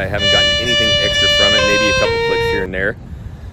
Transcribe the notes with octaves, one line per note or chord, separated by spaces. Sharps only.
D5
D5
D5
C5
A#4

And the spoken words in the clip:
I haven't gotten anything extra from it. Maybe a couple clicks here and there.